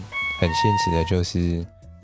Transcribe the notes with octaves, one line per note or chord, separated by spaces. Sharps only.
C#6
A#5